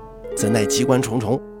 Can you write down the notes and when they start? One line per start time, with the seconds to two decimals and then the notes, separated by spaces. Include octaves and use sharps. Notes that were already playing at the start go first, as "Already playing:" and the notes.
0.24 B4
0.32 G#4
0.39 C#4
0.46 F5